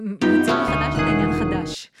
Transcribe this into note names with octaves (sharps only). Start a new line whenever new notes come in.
F#2 B3 D#4 F4 G4
B2 A3 B3 C#4
D2 D#4
E1 C#2 D#3 F#3 G#4 D#6 F#6